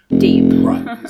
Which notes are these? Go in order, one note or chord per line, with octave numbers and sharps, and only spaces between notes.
F1